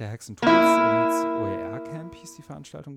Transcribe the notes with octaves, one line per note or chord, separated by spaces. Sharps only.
A#3 E4